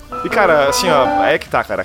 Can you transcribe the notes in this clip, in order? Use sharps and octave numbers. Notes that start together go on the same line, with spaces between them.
B3 E6
A3 F6
B3 E6
B3 B5
C4 A5
D4 G5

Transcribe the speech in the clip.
E, cara, assim, ó, é que tá, cara.